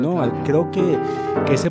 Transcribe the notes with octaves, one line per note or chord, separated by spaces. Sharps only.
F#2 D#3 G3 B3 G4
G4
C3 E3 G3 G#4
G4
G#4
G4
G#4
G2 D#3 G#3 B3 D#4 A4
D5